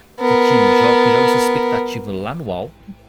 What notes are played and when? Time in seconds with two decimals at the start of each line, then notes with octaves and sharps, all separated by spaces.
0.20 B3 A#4